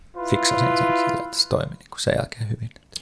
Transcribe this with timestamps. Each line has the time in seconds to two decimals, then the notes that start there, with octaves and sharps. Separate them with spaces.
0.17 E4 F4 B4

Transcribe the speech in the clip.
fiksasin sen sillä, että se toimi niin kuin sen jälkeen hyvin.